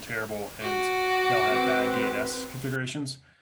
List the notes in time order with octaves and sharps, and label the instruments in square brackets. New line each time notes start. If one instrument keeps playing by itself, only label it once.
[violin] F#4 D6
[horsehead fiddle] C4 B4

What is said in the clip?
terrible, and they all had bad DNS configurations